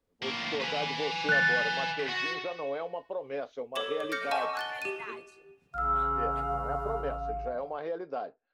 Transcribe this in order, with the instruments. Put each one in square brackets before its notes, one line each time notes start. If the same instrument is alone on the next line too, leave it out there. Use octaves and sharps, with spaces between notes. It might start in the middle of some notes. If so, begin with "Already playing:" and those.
[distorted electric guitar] A2 A#3
B4 G#5
[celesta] F#6 A6
[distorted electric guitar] F#4
[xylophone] A4 C#5 D6 E7
D6
D6 F6 G6 A#6 C#7
D#5 F#5 G#5 A5 C#6
F#6 A6 G7
G4 D#7
[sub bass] A1 [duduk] C#3 [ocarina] F5 [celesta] E6 F6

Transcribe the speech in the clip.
vou discordar de você agora. Mateuzinho já não é uma promessa, é uma realidade. é uma realidade. Ele, é, não é a promessa, ele já é uma realidade.